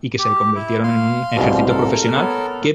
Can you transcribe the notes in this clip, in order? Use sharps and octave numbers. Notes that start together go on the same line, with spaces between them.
G4
E4
F5 C6
C2 G#2 B2
A4 A#4
B3 C#5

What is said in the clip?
y que se convirtieron en un ejército profesional que